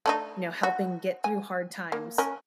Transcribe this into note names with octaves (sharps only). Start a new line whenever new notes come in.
A3 D4 D#4
F#4
G#5
A#3
C#4 A#4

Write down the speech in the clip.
you know helping get through hard times